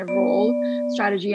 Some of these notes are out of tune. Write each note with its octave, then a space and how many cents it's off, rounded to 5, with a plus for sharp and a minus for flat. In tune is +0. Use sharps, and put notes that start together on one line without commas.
B3 -10 D5 +0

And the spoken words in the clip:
of role, strategy